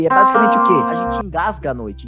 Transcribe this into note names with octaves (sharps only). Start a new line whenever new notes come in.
C4
A#3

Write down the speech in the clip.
E é basicamente o quê? A gente engasga à noite.